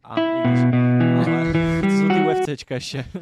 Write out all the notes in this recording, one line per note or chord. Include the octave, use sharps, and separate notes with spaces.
E4
B2
B2
E3
E3
E3
G3
F#4